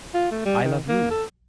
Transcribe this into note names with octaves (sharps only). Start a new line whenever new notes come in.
F4
A3
G3
D#3
A#3
A4